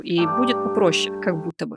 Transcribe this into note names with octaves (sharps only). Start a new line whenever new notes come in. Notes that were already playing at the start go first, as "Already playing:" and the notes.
G2 A3 G4 A#5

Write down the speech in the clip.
и будет попроще, как будто бы.